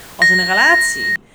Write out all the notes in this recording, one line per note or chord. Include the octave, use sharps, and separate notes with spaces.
A#6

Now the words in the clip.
als in een relatie.